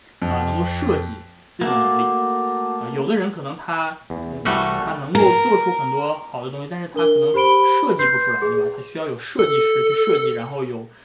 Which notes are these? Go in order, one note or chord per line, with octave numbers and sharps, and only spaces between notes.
F2
A3 A#3 F#4 F#5 D6
E2
C2 E3 G3 A3 F#4
A#4
D4 A#4 G7
G4 C5 B5 D7 G7
B4 C6 G6 C7
G#4
A4